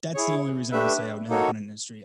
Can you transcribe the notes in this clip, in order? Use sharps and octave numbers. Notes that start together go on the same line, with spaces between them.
E4 G#4 C#5
A3 D4 G4 B4 E5
A#3 D#4 F#4 A4 C#5